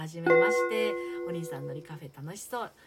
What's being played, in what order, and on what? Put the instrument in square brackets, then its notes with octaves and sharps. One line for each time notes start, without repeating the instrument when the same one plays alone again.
[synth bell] F4 B4